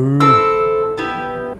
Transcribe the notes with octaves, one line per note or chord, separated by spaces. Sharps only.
C4 E4 A4 E6
B3 E4 G4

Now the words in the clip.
Uh,